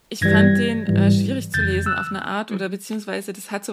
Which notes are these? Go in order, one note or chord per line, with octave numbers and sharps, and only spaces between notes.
G2 E3 G3 G#6 A#6
G#2 E3 G3
F2 C#3 E3 G6 A6
E6 F#6